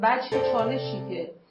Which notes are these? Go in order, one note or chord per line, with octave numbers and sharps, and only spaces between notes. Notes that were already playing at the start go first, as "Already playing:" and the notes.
F2 G4 A4 C5 D5 G5
C3